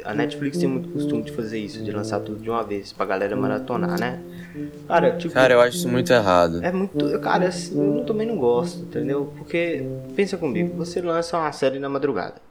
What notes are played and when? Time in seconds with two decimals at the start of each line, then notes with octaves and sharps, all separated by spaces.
0.14 D3
0.54 F3
0.95 D3
1.74 A2
3.34 C3
3.75 F3
4.54 D3
4.94 F3
5.34 D3
5.74 F3
6.95 D3
7.34 F3
7.74 D3
8.55 F3
8.94 D3
9.73 C3
10.54 F3